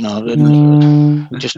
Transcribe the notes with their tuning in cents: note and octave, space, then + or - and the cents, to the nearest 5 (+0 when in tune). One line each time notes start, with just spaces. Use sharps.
D3 +15